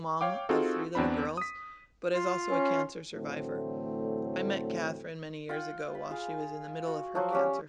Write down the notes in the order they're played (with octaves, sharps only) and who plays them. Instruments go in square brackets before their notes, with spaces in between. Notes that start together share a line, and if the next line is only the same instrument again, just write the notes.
[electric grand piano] C#5 F5 G5 D6
C4 D#4 F4 F#4 G#4 A4
E2 C4 D4 B5
D#6 B6
[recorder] F4
[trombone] C#4
[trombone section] A2 D3 E3 F#3 A3 C4
[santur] F4 F#5 G5
B5
F4 G#4
F#4
F3 F#3 F#4 C5
C#4 G4 D5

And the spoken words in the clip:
mom of three little girls, but is also a cancer survivor. I met Kathryn many years ago while she was in the middle of her cancer